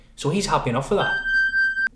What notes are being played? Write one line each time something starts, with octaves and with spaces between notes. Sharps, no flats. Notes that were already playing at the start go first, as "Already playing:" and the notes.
G6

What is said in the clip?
So he's happy enough for that.